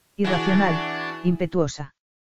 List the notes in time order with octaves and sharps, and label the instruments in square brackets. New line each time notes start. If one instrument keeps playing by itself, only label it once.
[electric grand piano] E3 F#4 [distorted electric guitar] D4 [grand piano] E4 G#4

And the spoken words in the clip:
irracional, impetuosa.